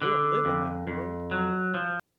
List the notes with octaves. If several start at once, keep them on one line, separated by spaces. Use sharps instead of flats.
D3
F2
F2
F#3
F3